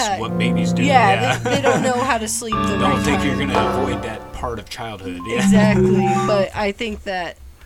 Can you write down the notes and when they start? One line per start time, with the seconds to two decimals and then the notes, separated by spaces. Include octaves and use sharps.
0.19 E2 A#2 D3 F3 B3
0.85 A#2
1.44 A2 A#3
2.52 C2 G2 A3 C#5 D6
3.55 D3 F3 F#3 D4 D5
5.04 C4
5.20 C6
5.36 G3
5.48 C3
5.61 A#5
5.74 F#4
5.87 G#3
5.98 G5
6.16 D6
6.30 F5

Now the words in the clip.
just what babies do. Yeah, Yeah, They, they don't know how to sleep the Don't right think time. you're gonna avoid that part of childhood. Yeah. Exactly. but I think that